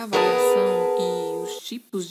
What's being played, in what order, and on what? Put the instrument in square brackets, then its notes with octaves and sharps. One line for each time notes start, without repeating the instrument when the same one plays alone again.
[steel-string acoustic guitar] B3 G#4 A#4 B4 F#5 A5